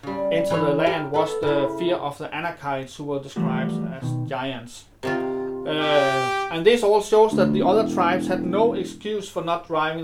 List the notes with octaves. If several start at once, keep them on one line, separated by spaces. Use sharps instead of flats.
C#3 G3
E3 B4 C#5
G4 A#4
B3 A4
C#3 E4
E3 F3 G3 A3 F#4
B2 D#3
C3 D#3 F4
G4
D2
E1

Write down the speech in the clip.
enter the land was the fear of the Anakites, who were described as giants. Uh, and this all shows that the other tribes had no excuse for not driving